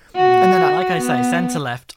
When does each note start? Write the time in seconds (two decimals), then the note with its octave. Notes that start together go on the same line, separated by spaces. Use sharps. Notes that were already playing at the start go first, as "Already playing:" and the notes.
0.16 F#4
0.99 B3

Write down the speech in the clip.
mm, and then I, like I say, centre left.